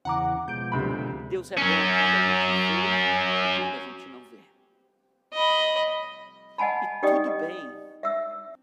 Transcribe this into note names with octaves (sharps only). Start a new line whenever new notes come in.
E2 C#3 F#5 A#5 D6
B2 F3 G#3 G6 D7
D2 C3 B5
F#3 C#4
D#5 B5
D#5 F#5 G#5 A5 B5
D#4 G4 D5 D#5 G5 D#6
D#5
E5 E6